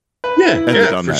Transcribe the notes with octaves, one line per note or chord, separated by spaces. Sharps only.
B4
E4
A#4